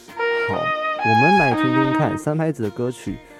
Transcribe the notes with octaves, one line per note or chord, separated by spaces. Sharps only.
A#4
D#5
G#5
D#4